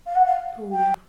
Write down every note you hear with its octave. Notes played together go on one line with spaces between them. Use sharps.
F5
F#5
F5
G5